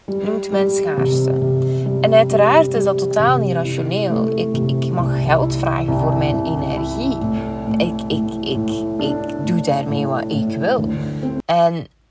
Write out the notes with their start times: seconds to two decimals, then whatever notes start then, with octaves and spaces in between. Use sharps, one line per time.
0.08 G3
0.52 G3
0.97 C3
1.42 C3
1.86 G3
2.30 G3
2.75 G3
3.19 C3
3.64 E4
4.09 A3
4.54 C3
4.98 C2
5.43 E4
5.88 C2
6.32 C2
6.77 E4
7.21 A2
7.67 A2
8.10 A2
8.55 A2
8.99 D4
9.44 A2
9.88 A2
10.33 A2
10.78 D2
11.23 C4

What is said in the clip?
noemt men schaarste. En uiteraard is dat totaal niet rationeel. Ik, ik mag geld vragen voor mijn energie. Ik, ik, ik, ik doe daarmee wat ik wil. En